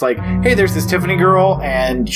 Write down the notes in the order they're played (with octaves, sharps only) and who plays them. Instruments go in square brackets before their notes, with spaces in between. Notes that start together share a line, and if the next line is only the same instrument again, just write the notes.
[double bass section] B1 F#3 [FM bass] G2
[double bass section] F2 F#3 [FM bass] A2
[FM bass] C#3
[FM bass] G#1 [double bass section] F#3